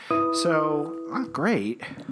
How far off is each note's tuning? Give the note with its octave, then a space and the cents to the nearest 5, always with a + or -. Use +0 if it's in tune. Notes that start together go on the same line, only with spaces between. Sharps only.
E4 +0 B4 +0 D#6 +0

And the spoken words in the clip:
So, not great.